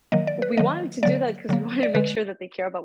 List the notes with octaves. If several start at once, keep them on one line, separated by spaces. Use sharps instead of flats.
D#3 F#3 A#3 D#5
D5
B4
D#3 F#3 A#3 D#5
D3 F#3 A#3 D5
D3 F#3 A#3
D5
D3 G#3 B4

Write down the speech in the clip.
We wanted to do that because we wanted to make sure that they care about